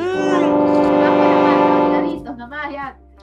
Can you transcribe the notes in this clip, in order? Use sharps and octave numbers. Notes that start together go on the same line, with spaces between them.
B2 F3 G3 D4